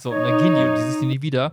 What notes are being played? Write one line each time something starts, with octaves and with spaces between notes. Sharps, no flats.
D#4 C#5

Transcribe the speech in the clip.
So, und dann gehen die und die siehst du nie wieder.